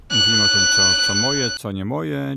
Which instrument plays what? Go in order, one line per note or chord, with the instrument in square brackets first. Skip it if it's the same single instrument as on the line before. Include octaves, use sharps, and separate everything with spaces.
[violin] F#6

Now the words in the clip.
Mówimy o tym, co, co moje, co nie moje.